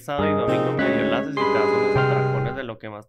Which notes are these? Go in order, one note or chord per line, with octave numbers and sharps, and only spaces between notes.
G2 G#4 A#4 D#5
C3 F3 C4 D#4
D2 G#3 C#4 C#5 F#6 B6
G2 G#3 G#4 B5 C6
C3 G5 C6 F6